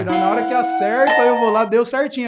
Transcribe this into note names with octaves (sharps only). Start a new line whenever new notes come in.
E4 F5 F#5
D#5 A5 A#5